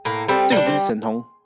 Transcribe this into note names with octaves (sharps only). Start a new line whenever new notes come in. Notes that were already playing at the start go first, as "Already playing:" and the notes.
A2 A#3
G3 A3 C4
G3 D4
C4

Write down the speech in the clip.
这个不是神通，